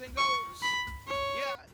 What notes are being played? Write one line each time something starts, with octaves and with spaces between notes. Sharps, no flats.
C#6
B5
C#5